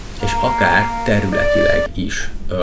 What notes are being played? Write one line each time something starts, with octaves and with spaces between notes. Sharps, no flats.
A#3
D5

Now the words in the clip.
és akár területileg is